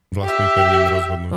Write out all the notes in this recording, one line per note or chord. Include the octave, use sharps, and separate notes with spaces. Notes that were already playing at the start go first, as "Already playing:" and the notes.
G4 E5